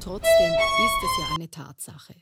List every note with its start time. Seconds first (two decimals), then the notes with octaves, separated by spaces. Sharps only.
0.24 E5
0.59 C#6
1.03 C6